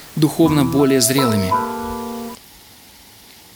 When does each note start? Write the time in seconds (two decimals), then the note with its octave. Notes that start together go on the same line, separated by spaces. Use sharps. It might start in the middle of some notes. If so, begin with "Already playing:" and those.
0.43 E2 E3
0.79 E5
1.18 A#4 E5
1.51 A#3 G4 A4 B4